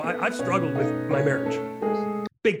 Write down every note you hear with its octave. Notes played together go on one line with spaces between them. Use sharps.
A3 B3 B4
B2 C#4 C#5
A3 D#4 D#5
A3 C#4 C#5
A3 A4
G#3 A3 G#4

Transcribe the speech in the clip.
I, I've struggled with my marriage big